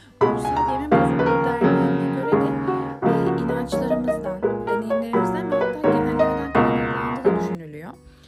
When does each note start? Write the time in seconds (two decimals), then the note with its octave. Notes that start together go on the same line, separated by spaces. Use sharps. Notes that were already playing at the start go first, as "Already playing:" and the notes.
0.21 C#2 B2 G#3 B5
0.45 G#5
0.57 A#5
0.68 G#5
0.91 D#2 C#3 F3 A#3 F5
1.19 B4
1.26 A#4
1.61 F2 C#3 F#3 A#3
2.23 A#4
2.32 D#2 C#3 G#3 G#4
2.67 F#4
3.02 C#2 C#3 F3 A#3 F#4
3.26 F#4
3.49 B4
3.72 F#2 D#3 A#3 C#5
3.90 D#5
4.08 D#5
4.25 C#5
4.43 A#2 G#3 B4
4.67 A#4
4.90 C#5
5.13 A#2 F#3 A#3 B5
5.52 C#5
5.61 B4
5.84 G#2 D#3 A#3 C#5
6.19 D#5
6.55 C#2 B2 A#3
7.25 F#2 F3 G#3